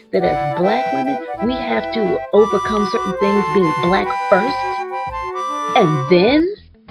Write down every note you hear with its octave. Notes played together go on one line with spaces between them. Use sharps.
E5
B4 D5 F#5
E4
E4
A5
B4 E5 G5
B4
E4
B4 E5 G5
E5
E4
D5 F#5
E4 E5 G5
B4 E5 G5
B4
E4
F#4
F#4
C5
A4 B5 D6
F#4
F#4
F#4
F#4
C5
A4 A5 C6
F#4
F#4
B4 A5 C6
F#4
F#4
B4 G5 B5
B4
F#4
C5
F#4
F#4
C5 G5 B5
C5
A5 C6
F#4
C5 B5 D6
D4
A4
F#4
C5
D4
B4